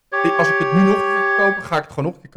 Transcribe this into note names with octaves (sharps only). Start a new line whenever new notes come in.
G4 C#5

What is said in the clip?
Als ik het nu nog een keer kopen, ga ik het gewoon nog een keer